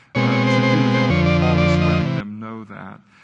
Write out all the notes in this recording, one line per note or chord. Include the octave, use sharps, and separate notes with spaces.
B2 G#3 C4 C#5
C#5
C5
C5
C5
F2 D3 F3 C#5
D5
D#5
D5
D#5
C3 E3